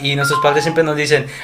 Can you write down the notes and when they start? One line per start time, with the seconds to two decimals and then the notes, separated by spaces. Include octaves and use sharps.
0.21 F6
0.33 C6
0.44 G#5